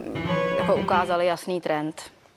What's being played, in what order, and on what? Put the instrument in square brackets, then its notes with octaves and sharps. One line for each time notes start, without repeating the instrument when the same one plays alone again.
[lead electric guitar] E3
[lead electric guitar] F3 [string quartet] B4 C#5
[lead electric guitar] F3
G3
G3